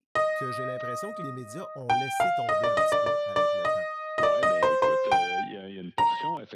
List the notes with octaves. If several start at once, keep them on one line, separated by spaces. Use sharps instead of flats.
D#5
G5
F5
D#5
D5
D#5
D5
D5
D5
D#5
D#5
D5
D#5
C5
C5
G5
A#5